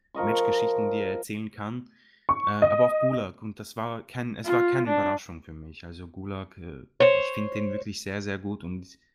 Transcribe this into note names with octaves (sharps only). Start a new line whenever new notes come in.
F3 A#4 D#5 C#6
C#6
D#5
F4
D4
C5 C#5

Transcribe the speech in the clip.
Matchgeschichten, die er erzählen kann. Äh, aber auch Gulag. Und das war kein, es war keine Überraschung für mich. Also Gulag, äh, ich finde den wirklich sehr, sehr gut und